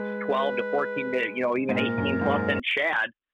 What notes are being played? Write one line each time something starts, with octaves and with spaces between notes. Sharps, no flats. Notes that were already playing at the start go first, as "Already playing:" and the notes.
Already playing: G#3 B4
B4
G#2
A#2 A#4
F#2
G#2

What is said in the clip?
12 to 14 to you know even 18 plus inch shad